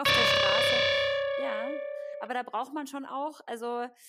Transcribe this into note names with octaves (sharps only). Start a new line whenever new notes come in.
C#5 D5